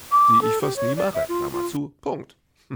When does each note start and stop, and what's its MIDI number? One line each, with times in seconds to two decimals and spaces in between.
0.11 0.41 86
0.41 0.59 69
0.61 0.76 67
0.76 0.92 73
0.97 1.08 74
1.14 1.24 76
1.29 1.48 65
1.52 1.67 65